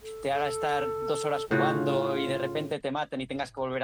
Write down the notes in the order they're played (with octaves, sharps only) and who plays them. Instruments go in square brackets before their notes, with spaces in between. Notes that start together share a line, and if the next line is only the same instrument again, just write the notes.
[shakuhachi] A4
A4
[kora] A2 C#3 F#4 [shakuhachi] F4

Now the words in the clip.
te haga estar dos horas jugando y de repente te maten y tengas que volver